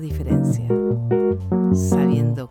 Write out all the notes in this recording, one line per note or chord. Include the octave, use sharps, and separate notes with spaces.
D#2
C#3 F#3 A#3 D#4
A#2
G#3 F#4 A#4
A#2
G#3 F#4 A#4
F#2
F#3 A#3
F#2
F#3 A#3
A#2